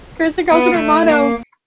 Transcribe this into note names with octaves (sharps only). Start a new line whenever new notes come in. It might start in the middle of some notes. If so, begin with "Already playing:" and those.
B3
A3
A#3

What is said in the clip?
Christy Carlson Romano,